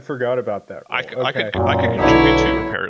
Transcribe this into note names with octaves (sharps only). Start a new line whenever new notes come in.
F#2 A#2
B1 D3 D#4 E4 C#5